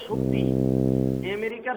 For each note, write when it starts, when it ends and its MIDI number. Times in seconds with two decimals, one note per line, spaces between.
0.12 1.32 36